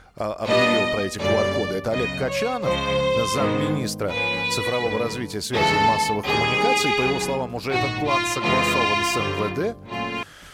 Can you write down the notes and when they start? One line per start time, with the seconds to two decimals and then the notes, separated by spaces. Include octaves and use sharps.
0.47 A#2 G3 B3 D4 D#5
1.19 F#2 D3 G3 A#3 C#4 D5
1.91 C#2 C#3 F#3 B3 D#5
2.28 C#5
2.63 C#2 C#3 F3 G#3 C5
3.36 G#2 D#3 G#3 B3
4.09 G#2 F3 A#3 C#4 B4
4.81 G2 D3 F#3 A3
5.54 D#2 C#3 E3 G#3 A4
6.25 D#2 D#3 G3 C4 G#4
6.98 C#2 C3 D#3 F#3 B3
7.70 A#1 G#2 D#3 F#4
8.07 F4
8.43 F2 C#3 E3 G#3 C4 F4
9.15 G1 F#2 D3 G3 C4
9.88 A#2 F#3 A3 C#4 F4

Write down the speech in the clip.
а, объявил про эти QR-коды, это Олег Качанов, замминистра цифрового развития связи и массовых коммуникаций. По его словам, уже этот план согласован с МВД.